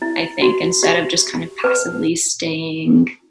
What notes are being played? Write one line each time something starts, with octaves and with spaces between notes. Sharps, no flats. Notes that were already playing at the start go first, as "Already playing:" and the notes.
E4
F#4
G4
B4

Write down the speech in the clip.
i think instead of just kind of passively staying